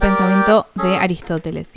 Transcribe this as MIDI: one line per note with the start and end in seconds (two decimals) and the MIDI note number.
0.01 0.51 67
0.01 0.51 70
0.01 0.51 74
0.01 0.51 79
0.78 1.01 61
0.78 1.01 68
0.78 1.01 69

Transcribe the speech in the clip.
pensamiento de Aristóteles